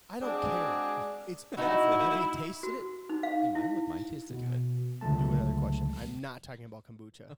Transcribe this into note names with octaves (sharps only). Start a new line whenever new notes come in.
G#3 C4 D4 F#4 G#4
D#4 E4 F#4
F#4
D#4
F5
E4
B2
C#2 D3 F#3 A3 A5